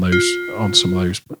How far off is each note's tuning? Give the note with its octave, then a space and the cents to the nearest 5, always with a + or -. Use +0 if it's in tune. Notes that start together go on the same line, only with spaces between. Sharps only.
F4 +20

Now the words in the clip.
those on some of those